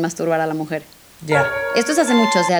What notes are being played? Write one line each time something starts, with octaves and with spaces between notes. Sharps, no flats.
A#4 C#5
A5 C6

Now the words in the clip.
masturbar a la mujer. Ya. Esto es hace mucho, o sea,